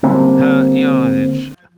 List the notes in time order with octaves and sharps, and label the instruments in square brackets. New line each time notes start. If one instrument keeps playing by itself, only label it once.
[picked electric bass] D3 G3 A#3 C4